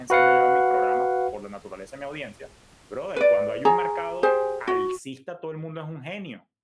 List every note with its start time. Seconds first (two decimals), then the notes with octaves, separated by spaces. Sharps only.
0.10 F#4 B4 F5 F#5
3.16 B4 D5
3.65 G#4 C#5 A#5
4.23 G4 G#4 C5
4.68 F#4